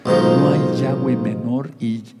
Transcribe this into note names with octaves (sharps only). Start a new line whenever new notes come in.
B1 G#2 D#3 F3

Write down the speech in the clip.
No hay Yahweh menor y